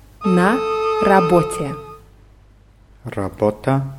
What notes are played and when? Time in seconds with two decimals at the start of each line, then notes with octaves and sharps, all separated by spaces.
0.22 A4 D#6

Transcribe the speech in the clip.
на работе. Работа